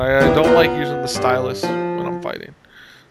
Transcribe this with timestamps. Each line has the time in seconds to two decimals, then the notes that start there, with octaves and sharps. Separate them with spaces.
0.20 D#3 B3 D4 E4
0.44 B3 F4 B4 G5 A#5
1.15 G2
1.63 F3